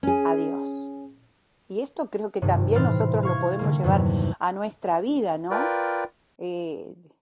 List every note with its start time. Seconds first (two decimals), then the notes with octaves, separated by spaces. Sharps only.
0.03 C#4 G#4
2.42 G#1 G2 C3 D#3
2.75 A2 E3 C5 F6 A6
3.23 F5 C#6 G#6
3.59 D3 G3 A#3
3.83 E2 G2 C3 D#3 F#3
5.51 F4 A#4 B4 D5 G5